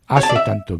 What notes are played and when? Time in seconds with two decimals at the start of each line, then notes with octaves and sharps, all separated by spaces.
0.17 C#5
0.23 A5
0.29 D5
0.36 E5